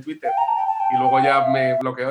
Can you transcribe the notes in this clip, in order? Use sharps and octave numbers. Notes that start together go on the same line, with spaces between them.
F5
G5
A#5
A5
G5
A5
G5
G5
G5
F5
E5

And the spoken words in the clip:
Twitter y luego ya me bloqueó